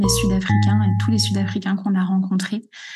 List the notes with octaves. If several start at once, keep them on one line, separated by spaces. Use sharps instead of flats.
A#1
G#2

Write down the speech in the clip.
les Sud-Africains et tous les Sud-Africains qu'on a rencontrés.